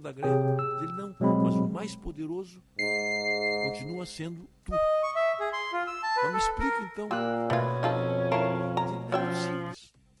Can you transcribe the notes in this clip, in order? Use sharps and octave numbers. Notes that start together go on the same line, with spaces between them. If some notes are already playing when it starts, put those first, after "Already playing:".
C3 G#4 C#5 G5
E6
B2 F#3 G#3 C4 B5
G#2 C7
D#5
C#6
E5
G#4
C6
F4
E6
A5
B4
A4
A#4
A#2 A#3 F4 G4 E6 F#6
B2 A3 C#4 F4 G#6
F2 D#4 F4 A4
E4 A#4 F5 A5 C#6
A#5
F3 F#3 C#4 E5 G5